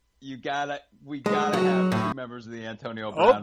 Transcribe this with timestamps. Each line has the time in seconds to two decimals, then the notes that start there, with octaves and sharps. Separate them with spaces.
1.26 G#3
1.53 F#3
1.92 A2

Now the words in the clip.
you gotta we gotta have two members of the Antonio Brown.